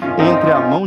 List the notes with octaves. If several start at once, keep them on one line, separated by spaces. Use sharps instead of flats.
C#4 F4
C4 D#4
C4 D#4
C#4 F4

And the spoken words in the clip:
entre a mão